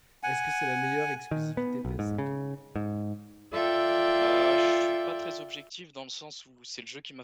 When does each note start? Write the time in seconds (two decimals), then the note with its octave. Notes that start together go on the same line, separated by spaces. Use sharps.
0.23 F#5 G#5
1.31 D#3
1.57 B3
1.85 B1
1.99 G#2
2.18 C#3
2.76 G#2
3.52 F4 A4 D5 E5 G5